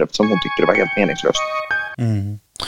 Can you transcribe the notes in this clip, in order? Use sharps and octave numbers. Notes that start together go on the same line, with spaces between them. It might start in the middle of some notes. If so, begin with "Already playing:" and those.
G#5 C#6
G5 C#7
D#5 C#6
G#5 G6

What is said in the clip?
eftersom hon tyckte det var helt meningslöst. Mm.